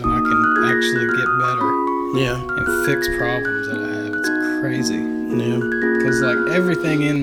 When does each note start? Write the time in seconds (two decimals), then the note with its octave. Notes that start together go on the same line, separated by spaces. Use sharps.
0.04 A#3 D#4 F#4 D#6
0.25 F6
0.30 D#6
0.44 F#6
0.56 A#3 F4 G#4 G#6
0.69 A#6
0.83 G#6
0.96 F#6
1.09 B3 F#4 F6
1.26 D#6
1.40 D#6
1.44 C#6
1.61 C#4 F4 G#4 B5
1.87 C#6
2.14 B3 F#4 C#6
2.49 F6
2.66 B3 F4 G#4 F#6
2.84 G#6
3.02 A#6
3.19 C#4 G#4 G#6
3.45 F#6
3.72 B3 D#4 G#4
4.13 F#6
4.24 B3 D#4 F#4 G#6
4.77 A#3 D#4 F#4
5.30 A#3 F4 G#4
5.61 F#6
5.72 G#6
5.82 A#3 C#4 F4 G#4 A#6
5.95 G#6
6.08 F#6
6.22 F6
6.35 B3 F4 G#4
6.87 C#4 G#4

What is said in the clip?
and I can actually get better yeah, and fix problems that I have. It's crazy. yeah. Because, like, everything in